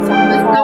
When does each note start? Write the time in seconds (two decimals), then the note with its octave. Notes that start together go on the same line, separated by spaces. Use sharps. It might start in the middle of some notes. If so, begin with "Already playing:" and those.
Already playing: D3 F3 G#3 D4
0.09 G5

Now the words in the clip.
Siamo un Questa po'...